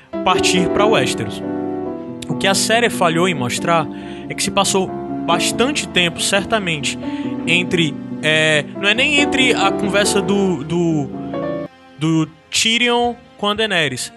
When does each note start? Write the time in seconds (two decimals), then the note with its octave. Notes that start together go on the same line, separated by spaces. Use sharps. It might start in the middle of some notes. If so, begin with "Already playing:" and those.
0.13 G3 E4
0.27 G4
0.34 G2 D4 F#4
0.56 B3 E4 G4
0.70 E4
0.78 E3 D4 F#4
1.00 G3
1.21 G2
1.43 B3 D4
1.64 E3
1.85 B3 E4
2.07 B2
2.29 B2
2.50 G3
2.72 B3
2.93 B2
3.15 B2
3.36 G3
3.58 G3 D4
3.80 C#2
4.01 C#2
4.23 C#3
4.44 G3
4.65 C#2
4.88 C#2
5.09 C#3
5.30 A3 E4
5.52 E2
5.74 C#4
5.95 B2
6.17 A3
6.38 E2
6.60 C#4
6.81 B2
7.03 C#4 D4
7.24 B2
7.45 B2
7.68 G3
7.89 C#4
8.10 B2
8.32 B2
8.54 G3
8.75 G3 E4
8.97 E2
9.18 B3 D4 F#4
9.40 D3
9.61 G3 E4 G4
9.83 E2
10.04 B3 F#4 A4
10.26 D3
10.47 E3
10.69 E2
10.90 G3
11.13 C#3
11.33 E3 C#5
11.42 D5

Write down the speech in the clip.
partir pra Westeros. O que a série falhou em mostrar é que se passou bastante tempo, certamente, entre. é, não é nem entre a conversa do. do, do Tyrion com a Daenerys.